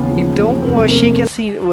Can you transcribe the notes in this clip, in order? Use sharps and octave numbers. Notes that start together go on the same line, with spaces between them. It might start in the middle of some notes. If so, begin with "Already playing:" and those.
Already playing: D#2 C#3 E3 B3 C#4
F3
D#2
F1 A#3 C4
A3
F2 A#3